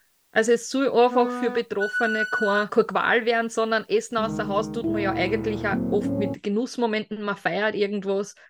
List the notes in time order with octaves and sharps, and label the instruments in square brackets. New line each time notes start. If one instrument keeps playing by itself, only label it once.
[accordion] B3
F#6
[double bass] C#2 D#3 [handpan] G#3
[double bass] D2 A#2 [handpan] E4
[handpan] F#3 A#3 C4
[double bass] A2 [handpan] C#4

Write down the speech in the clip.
Also es soll einfach für Betroffene kein, keine Qual werden, sondern Essen außer Haus tut man ja eigentlich auch oft mit Genussmomenten, man feiert irgendwas